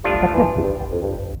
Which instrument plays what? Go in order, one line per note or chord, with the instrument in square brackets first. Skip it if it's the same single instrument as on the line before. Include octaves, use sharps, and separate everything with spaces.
[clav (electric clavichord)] G2 F3 A3 D4 F4 [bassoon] G3
[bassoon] E3
G2
F2
G2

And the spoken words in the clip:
daqui a pouco.